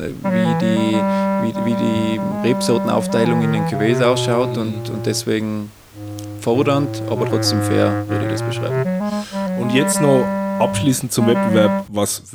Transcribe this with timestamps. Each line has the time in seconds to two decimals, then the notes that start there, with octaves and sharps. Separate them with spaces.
0.24 G3
0.30 F#3
0.45 E3
0.61 F#3
0.76 G3
0.92 G3
1.54 G3
1.70 G3
2.16 G3
2.31 G#3
2.47 G3
2.98 F#3
3.09 G3
3.25 E3
3.41 D#3
3.56 E3
3.71 C#3
3.88 C3
4.03 B2
4.65 A#2
5.89 G#2
6.51 A2
6.64 A#2
6.76 A2
7.14 B2
7.29 A2
7.45 G#2
8.07 G#2
8.23 A2
8.38 A#2
8.54 A#2
8.69 C3
8.85 F#3
9.00 G#3
9.11 G#3
9.31 G3
9.47 F#3
9.62 G#3
9.78 G3
9.93 G3
11.18 G#3
11.33 G3
11.49 F#3
11.64 G3